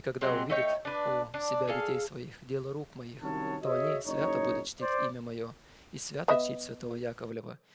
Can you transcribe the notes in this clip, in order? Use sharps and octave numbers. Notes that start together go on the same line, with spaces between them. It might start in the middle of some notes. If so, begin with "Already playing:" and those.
C3 F#3 G#3 C4
A3 D#4 C#5 G5
D4 B4
D4
G#4 A4 F5
C2 D#3 F#3 C#4 C#5 A5
F#4 G#4 C#5 D#5 E5
F#1 D#4 C#5
C5 D5
B3 D#5 E5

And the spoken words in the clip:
когда увидит у себя детей своих дело рук моих, то они свято будут чтить имя Мое и свято чтить святого Яковлева